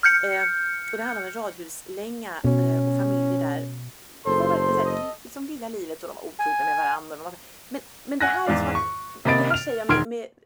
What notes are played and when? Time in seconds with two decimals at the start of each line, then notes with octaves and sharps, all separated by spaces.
0.03 F6 G6 C#7
2.45 B2 C#4
4.26 F#1 A4 C5 C6
4.84 A4 D#5
6.39 G#5
8.21 F#5 G#5 F#6 A#6
8.46 E2 G#2 D5 F5
8.75 C#6
9.25 C3 A#3 D#5 B5 A6 D7
9.50 F6 F7
9.89 E1 D#3 C6 F6 G#6 D7